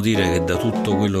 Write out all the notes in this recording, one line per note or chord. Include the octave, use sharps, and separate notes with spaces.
E3 C#4 E4 G#4 B4 C5
D#4 E4 F#4 G#4 C#5 D5
E3 F#3 A3 F#4 C5
G#3 B3 C#4 F#4 A4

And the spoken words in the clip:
dire che da tutto quello